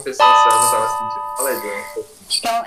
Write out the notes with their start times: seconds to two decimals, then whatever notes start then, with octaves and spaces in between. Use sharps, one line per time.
0.20 D5 A5 B5 D#6